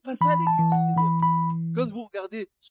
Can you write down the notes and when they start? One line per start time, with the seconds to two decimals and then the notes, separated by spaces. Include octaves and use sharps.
0.21 E3 B5
0.47 A5
0.59 E3
0.72 F#5
0.97 E3 B5
1.23 B5